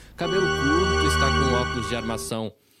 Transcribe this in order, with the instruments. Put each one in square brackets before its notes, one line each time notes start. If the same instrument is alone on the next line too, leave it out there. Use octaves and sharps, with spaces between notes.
[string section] D#2 G4 C#6 F#6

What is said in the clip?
cabelo curto, está com óculos de armação